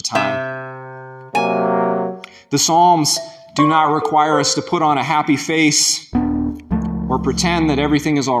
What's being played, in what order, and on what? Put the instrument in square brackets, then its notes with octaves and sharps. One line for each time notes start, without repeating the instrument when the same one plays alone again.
[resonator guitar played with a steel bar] C3 E5
[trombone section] C3 F#3 A#3 [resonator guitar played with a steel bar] G#5
[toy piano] E5
D5 C6 C#6
F#5
A4
A#4 C5 C6
[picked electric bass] D#1 B3 D4
C#2 F3 A3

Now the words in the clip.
time. The Psalms do not require us to put on a happy face or pretend that everything is all